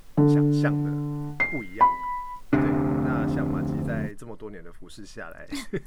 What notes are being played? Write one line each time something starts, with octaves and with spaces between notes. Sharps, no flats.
D3
C7
B5
F1 D2 C3 D4